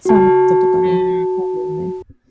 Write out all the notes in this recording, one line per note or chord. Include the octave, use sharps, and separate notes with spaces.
F#4 A5